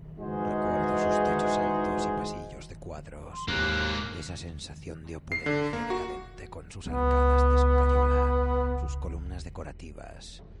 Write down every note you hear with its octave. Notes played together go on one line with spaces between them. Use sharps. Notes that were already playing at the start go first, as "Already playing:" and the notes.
E3 G#3 D#4 F#4 G#4 C5
C6
D#2 G#2 A#3 F#6
C7
D3
A#3
F#4
C#2 B3